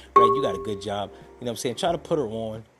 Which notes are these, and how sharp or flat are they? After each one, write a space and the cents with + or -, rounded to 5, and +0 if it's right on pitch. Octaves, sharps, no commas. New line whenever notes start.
G4 +25 C#6 -15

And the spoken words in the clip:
right? You got a good job. You know what I'm saying? Try to put her on.